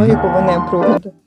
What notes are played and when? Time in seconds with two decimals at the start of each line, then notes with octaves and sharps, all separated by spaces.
0.10 D#2
0.48 C6
0.80 A#3 D4 G4 B4 D5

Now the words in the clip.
логіку ви не опрувнете.